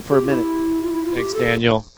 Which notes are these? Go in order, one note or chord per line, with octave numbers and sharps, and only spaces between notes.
G4
F4
E4
F4
E4
F4
G4
A4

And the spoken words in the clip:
for a minute. Thanks, Daniel.